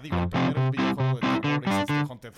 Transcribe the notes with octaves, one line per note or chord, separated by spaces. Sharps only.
F2
C3 F3 C4
C3
G3 C4 E4
C3
G3 C4 E4
D3
G3 D4
D3